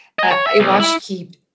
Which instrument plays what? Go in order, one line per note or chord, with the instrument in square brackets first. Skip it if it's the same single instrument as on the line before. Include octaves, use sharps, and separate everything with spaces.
[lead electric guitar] D#5 G#5
C#5
E5
B1
E4